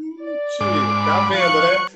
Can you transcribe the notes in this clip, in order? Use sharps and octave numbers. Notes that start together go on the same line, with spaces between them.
D5
G#2 D4 D6
B5
F3 C#6 F#6 C#7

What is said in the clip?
Gente, tá vendo, né?